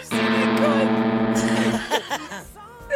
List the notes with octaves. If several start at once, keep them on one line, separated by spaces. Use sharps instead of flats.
A#2 A3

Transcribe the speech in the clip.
silicone Le